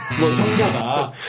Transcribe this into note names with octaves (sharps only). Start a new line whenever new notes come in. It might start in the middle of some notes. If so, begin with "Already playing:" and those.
B2
A2
F#2
A2
B2